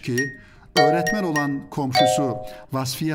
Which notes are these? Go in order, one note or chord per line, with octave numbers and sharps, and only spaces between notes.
A#6
A#4 D#5 F#5 A#6
A#6
A#6
C5 D#5 F#5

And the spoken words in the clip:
ki öğretmen olan komşusu Vasfiye